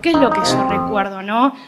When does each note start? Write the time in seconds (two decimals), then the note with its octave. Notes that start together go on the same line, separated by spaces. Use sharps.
0.14 F2 D#4
0.32 D#4
0.42 C3 F3 A#3
0.51 C4
0.69 F2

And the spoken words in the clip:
¿Qué es lo que yo recuerdo, no?